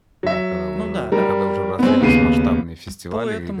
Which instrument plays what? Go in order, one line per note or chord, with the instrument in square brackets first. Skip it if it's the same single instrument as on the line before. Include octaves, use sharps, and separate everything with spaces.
[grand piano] F#3 E5
G3 A#4
B3 C4
D#2 C#3 B3 C7 D#7